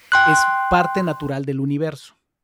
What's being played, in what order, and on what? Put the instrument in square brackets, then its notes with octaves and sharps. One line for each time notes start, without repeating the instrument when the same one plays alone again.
[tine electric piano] G5 C6 F#6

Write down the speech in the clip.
es parte natural del universo.